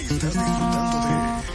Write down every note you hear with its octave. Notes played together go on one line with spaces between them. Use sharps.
D3
D#3
F#3 A#3
F3
F3 A#3
D#3